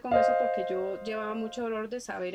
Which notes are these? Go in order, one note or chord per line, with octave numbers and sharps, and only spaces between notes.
C5 D#5 F5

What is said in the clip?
con eso porque yo llevaba mucho dolor de saber